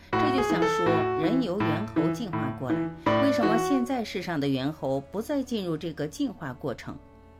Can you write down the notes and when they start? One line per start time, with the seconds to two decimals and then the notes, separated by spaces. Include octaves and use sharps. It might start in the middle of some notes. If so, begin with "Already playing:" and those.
0.13 A2 F#4
0.38 G#4
0.50 E3
0.62 A4
0.86 A2 F#4
1.23 E3
1.60 A2
1.96 E3
2.33 A2
2.70 E3
3.06 A2 D4
3.43 E3 F#4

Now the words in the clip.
这就像说人由猿猴进化过来，为什么现在世上的猿猴不再进入这个进化过程？